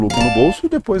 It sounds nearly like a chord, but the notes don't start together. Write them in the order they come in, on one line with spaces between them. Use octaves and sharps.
F5 A#5 D5 A5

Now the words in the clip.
lucro no bolso e depois,